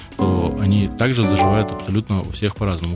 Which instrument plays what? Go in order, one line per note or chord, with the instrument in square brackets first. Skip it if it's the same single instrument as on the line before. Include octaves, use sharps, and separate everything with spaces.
[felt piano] G#2 B3 [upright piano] C#3 C6
[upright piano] F#3 D4 [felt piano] D7
[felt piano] A4 E5 C6 [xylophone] G5